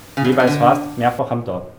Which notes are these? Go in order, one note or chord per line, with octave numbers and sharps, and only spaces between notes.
C#3
G2
F2
B2
D3